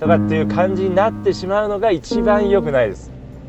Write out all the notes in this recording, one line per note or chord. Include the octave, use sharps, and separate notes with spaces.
G#2
A#3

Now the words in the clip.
とかっていう感じになってしまうのが一番良くないです。